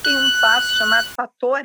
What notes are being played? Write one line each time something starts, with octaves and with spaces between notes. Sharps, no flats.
F#6